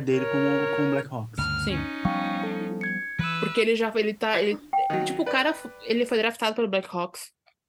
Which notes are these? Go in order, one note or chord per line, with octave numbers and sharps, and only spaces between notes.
A#4 C#5
D2 G2 C#3 F6
C#4 D#4
F3 G3 B3 F5 G5 C#6
A4
G#6 C#7
E3 B4 E6
G5
D#3 F#3
B4 D5